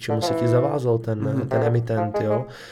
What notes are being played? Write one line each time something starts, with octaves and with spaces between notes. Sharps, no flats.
D3
F3
E3
C3
D3
F3
G#3
G#3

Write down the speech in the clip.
čemu se ti zavázal ten, mm-hmm. ten emitent, jo.